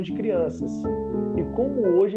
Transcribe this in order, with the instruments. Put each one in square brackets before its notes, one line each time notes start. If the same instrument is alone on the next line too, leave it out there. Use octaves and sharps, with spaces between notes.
[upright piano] D3 A3
E2
D3 A3
C#2 A4
B2 G#3
C#2
B2 G#3
B4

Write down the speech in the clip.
de crianças e como hoje